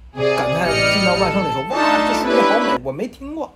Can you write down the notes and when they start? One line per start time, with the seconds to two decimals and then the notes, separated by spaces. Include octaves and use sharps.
0.18 C3 G#4 D5
0.64 A1 G3 D5 D#5 F6 C#7
1.20 A4
1.73 A3 D4 D#4 F4 A4 A5
2.23 A#3 C#4 D4 E4 G4 B4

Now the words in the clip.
感叹进到万盛里说哇，这书店好美，我没听过。